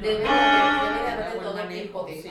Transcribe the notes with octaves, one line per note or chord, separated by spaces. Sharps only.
C#4 D4